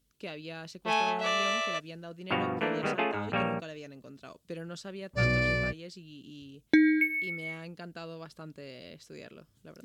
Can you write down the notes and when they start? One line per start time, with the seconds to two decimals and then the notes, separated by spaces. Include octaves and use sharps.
0.86 A3 G#5
1.19 D5 E5
2.30 G2 B2 F3 F#4 F5
2.61 E3 A3 A#3 D4
2.83 D#3 G3 G#3 B3
2.98 A3 C#4 F4 G#4 A5
3.14 G#2
3.32 A#1 G3 A#3 C#5
5.16 B1 D5
6.73 D#4
7.01 C#7